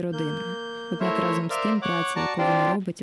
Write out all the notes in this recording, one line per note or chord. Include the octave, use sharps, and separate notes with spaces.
A#3 G6
A3 E4 A#4 C5 C#5 E5
A#4 C5 D5 E5 F5
C#5 F#5 D6
F#4 D5 A5 A#5 C#6
C4 D4 F4 G4 C5 D5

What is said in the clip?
родина. Однак разом з тим праця, яку вона робить,